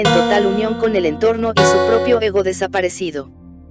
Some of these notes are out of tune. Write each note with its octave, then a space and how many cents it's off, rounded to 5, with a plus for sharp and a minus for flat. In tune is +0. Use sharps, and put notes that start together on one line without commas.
A#3 +0 B4 +10 F5 +30
C#4 +0 F#4 -15 B4 +0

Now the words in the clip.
en total unión con el entorno y su propio ego desaparecido.